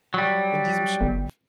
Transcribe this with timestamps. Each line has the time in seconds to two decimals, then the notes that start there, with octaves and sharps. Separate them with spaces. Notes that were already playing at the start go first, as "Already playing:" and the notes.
0.14 F#3 G3
1.01 G1